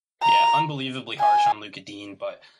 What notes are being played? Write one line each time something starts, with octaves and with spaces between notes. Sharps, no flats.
A#5
G#5